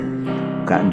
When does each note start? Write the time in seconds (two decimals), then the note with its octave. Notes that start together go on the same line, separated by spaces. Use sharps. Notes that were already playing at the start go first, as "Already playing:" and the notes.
Already playing: C3
0.26 E3 G3 B3 D#4
0.73 D3 E3 G3 B3 D#4